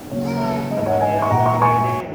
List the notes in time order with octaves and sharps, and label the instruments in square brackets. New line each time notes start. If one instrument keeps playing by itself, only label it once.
[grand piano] C#3 F#3 A#3 C#5
G#2 G#3 D#5
C#5 F#5
D#5 G#5
C#6
A#2 G#3 F#5 A#5
C#6
A#5
G#5 C#6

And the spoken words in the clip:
Santa María, Madre de